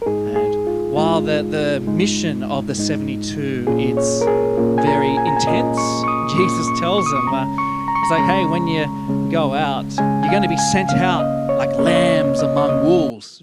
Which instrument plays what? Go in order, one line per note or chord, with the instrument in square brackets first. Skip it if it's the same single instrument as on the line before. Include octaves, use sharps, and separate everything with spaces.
[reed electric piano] A#4
G#2 G#3 D#4 G#4
G#4
F4
G#2 G#3 D#4 F4
G#2 G#3 D#4
G#2 G#3 D#4
A#2 A#3 C#4 F4 G#4
C#5
A#4
G#4
A#2 A#3 C#4 F4
G#5
A#5
G#5
A#5
G#5
A#2 A#3 C#4 F4 D#5
C#6
C#6
D#6
A#2 A#3 C#4 F4 C#6
C#6
C#6
D#6
C#6
C#3 G#3 C#4 A#5
C#6
A#5
C#6
A#5
C#3 G#3 C#4 A#5
C#3 G#3 C#4
C#3 G#3 C#4 G#5
G#5
F5
G#5
C#2 C#3 A#3 C#4 F5
D#5
C#5
C#2 C#3 A#3 C#4 C#5
D#5
C#5
C#5
D#5
C#5
C#2 C#3 A#3 C#4 D#5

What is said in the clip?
And while the, the mission of the 72, it's very intense, Jesus tells them, uh, he's like, hey, when you go out, you're going to be sent out like lambs among wolves.